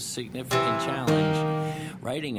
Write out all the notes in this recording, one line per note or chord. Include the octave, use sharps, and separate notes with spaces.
C3 E3
D#3 A#3 D#4